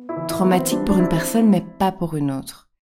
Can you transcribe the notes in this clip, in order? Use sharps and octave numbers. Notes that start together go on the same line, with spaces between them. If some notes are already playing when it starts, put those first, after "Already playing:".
Already playing: B3
E4
E3
E4
B3
C4
G3 D4
D4
C4 E4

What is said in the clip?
traumatique pour une personne, mais pas pour une autre.